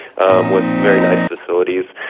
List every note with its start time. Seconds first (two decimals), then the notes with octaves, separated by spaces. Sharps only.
0.24 A#2 F3 C4 D#4